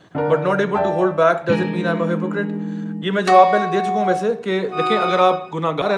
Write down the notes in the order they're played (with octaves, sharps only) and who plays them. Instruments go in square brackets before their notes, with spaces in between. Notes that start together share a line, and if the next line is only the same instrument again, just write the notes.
[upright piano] D3 D4 A#4
D5 E5 G5 A5
[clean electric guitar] E3 G#3 D4 D#4 G#4 A#4
[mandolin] F#4
[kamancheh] F#4 D#6